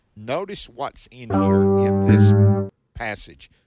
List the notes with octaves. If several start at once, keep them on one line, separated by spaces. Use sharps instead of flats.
G2 G3
G#2